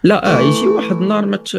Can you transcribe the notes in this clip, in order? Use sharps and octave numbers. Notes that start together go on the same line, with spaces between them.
E3 A3 E4